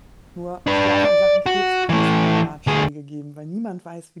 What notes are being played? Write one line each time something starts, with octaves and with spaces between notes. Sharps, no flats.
D4 B4
D5
F#4
E3 A3
D2 G#4